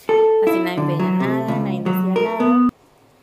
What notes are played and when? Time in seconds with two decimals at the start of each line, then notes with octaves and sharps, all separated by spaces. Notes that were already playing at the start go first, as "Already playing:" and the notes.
0.09 A4
0.47 E4
0.77 D3
0.99 F#3
1.20 C3
1.48 C#2
1.86 F#3
2.16 A#4
2.40 B3